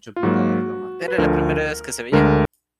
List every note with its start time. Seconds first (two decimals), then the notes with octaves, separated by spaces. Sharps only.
0.16 F4
0.23 G#2 F#3 A#3 F#4
1.08 B4
1.18 D2 D3 F3 A#4
2.12 D2 D3 G#3 A#4